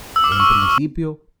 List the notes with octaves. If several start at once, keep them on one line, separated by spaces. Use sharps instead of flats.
E6
D6
F6
C#6